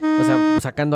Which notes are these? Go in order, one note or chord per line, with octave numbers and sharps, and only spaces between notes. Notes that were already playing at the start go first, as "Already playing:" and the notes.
D#4